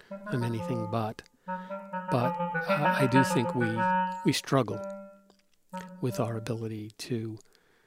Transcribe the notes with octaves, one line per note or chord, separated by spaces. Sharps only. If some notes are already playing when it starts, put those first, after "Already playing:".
G3
G#3
F#3
F3
F#3
G3
F#3
F#3
F3
F3
E3
G3
F#3
G3
F#3
F3
F3
E3
F#3
G3
F#3
F#3
G3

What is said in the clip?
I'm anything but. But I I do think we we struggle with our ability to